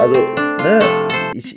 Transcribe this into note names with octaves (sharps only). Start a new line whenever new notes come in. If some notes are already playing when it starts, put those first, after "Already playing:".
Already playing: C3 A3 A4
C4
D4
F4
C3 F3 A3 A4
A4 C5